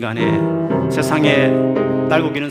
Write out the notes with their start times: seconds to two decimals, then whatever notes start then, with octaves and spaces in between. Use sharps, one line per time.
0.17 F#2 D#3 E3 G3
0.69 F#2 C3 D#3 G3
1.22 C3 G#3 C4 D#4
1.75 C3 G#3 C4 D#4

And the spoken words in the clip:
간에 세상에 날고 기는